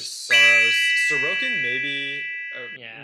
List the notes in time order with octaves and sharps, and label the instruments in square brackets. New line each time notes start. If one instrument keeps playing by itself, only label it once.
[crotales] G#6 B6 D7 E7 F#7